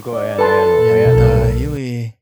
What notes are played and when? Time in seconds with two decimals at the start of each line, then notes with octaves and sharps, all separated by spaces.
0.13 D5
0.39 A4 B4 A5 C6
1.06 B1 A#4